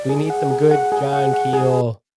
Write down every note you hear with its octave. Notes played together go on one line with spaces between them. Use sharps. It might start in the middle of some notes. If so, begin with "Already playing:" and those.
Already playing: D5
G#4
F#5
G#4
F#5
G#4
F#5
F#5
G#4